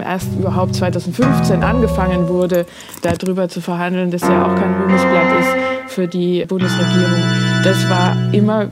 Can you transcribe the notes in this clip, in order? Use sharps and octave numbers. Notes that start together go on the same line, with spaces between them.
G2 B2
E2 B2 A3 D#5
C#2 F3 C#5
F#2 F3
C4
B1 E4 F#6 A6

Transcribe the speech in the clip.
erst überhaupt 2015 angefangen wurde, darüber zu verhandeln, das ja auch kein Ruhmesblatt ist für die Bundesregierung. Das war immer